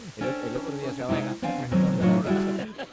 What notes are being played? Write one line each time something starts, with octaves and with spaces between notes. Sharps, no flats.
C#4 D4 A4 C5 G5
C3 G#3 D#4 E4
B3 C4 D4 F5 G5 G#5
B2 D#3 F#3 G#3 C4
A2 C3 F#3 D4 F4 C#5
G3 E4 F#4 G#4 E5